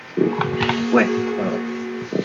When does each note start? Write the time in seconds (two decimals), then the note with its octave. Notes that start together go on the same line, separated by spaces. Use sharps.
0.18 A#3 F#4 G#4